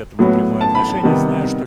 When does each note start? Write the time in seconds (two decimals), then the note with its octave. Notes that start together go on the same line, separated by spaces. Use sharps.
0.19 A2 F#3 B3
0.61 A5
0.75 B5
1.03 C3 D#3 G3 B3